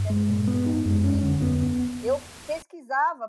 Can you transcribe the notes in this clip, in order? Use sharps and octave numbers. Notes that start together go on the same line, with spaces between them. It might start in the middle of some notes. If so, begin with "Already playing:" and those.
Already playing: G2
G#3
A#2
B3
D#4
F#2 G#3
C#4
F2
D3
F2 B3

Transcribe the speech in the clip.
defendida em 2005, eu pesquisava,